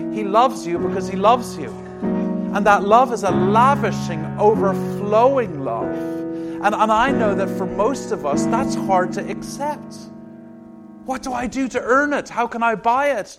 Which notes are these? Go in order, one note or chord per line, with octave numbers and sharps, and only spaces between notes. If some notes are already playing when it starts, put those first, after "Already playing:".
Already playing: E3 A#3 D#4
E2 B2 F#3
G#2 F#3 A#3 D#4
E2 C#3 G#3
F#2 C#3 F#3 B3 F#4
E3 B3 E4 A#4
A#2 F#3 B3 D#4
G#2 D#3 A#3 E4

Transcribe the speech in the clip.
He loves you because He loves you. And that love is a lavishing, overflowing love. And, and I know that for most of us, that's hard to accept. What do I do to earn it? How can I buy it?